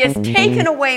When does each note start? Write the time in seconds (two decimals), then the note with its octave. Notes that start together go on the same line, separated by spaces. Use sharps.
0.05 C#3
0.16 G#2
0.26 A#2
0.38 A#2
0.48 B2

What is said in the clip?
has taken away